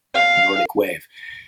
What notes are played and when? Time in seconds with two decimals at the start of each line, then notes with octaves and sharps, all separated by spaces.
0.15 F5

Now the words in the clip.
Nordic Wave.